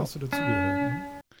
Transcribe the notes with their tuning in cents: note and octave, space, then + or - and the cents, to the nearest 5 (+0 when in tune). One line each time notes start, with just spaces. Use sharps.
C#4 +45